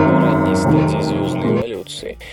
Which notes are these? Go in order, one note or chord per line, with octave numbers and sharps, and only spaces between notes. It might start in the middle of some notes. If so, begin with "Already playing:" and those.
Already playing: G#1 F#2 D#3
F1 F2 D#3
A#2 G#3